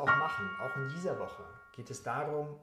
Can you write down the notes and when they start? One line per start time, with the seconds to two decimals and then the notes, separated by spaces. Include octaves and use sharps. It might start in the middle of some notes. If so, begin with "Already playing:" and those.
0.07 C#6 F6 A#6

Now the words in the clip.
auch machen, auch in dieser Woche, geht es darum,